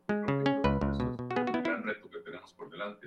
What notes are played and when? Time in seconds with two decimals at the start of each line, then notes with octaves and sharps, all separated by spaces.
0.09 G#3
0.28 C#3
0.46 C#4
0.64 C#2 B4
0.81 C#2
1.00 B2
1.19 B2
1.31 F#4
1.36 B3 G#4
1.47 F#4
1.54 B3 E4
1.65 E4